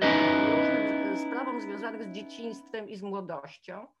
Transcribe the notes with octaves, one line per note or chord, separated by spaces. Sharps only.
B3 C#4 D#4 E4 B4 D#5